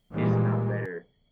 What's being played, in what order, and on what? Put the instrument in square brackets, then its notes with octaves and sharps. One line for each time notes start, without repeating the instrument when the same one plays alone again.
[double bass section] A#2 D#3 E3 G3 G#3 A#3